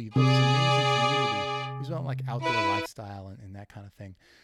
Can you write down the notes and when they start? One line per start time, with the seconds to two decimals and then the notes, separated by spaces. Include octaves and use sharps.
0.16 C3 G#4 D5
2.42 E4 B4